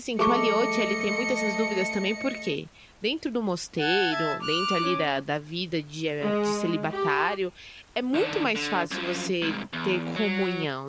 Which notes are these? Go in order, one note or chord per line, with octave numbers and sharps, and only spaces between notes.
F3 G3 A3 G#4 D#5 C#6 D6 C#7
F#5 A5 G#6
E5
D6 F6 F#6
C#4
G#3
G4
D#3 D4
D3
F#2 F3
C2 G#2
E2
F#3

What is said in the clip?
assim que o Aliotia, ele tem muitas essas dúvidas também, porque dentro do mosteiro, dentro ali da, da vida de, eh, de celibatário, é muito mais fácil você ter comunhão,